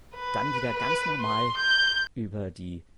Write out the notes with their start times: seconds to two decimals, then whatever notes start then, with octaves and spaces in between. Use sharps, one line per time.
0.15 B4
0.79 B4
1.21 C6
1.57 G6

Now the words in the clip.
Dann wieder ganz normal über die